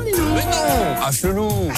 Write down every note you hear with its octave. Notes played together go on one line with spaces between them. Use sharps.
E2 A#4
C#3 F4
A#3 F#4
F#3 F4
E4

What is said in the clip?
dis donc. Mais non Ah,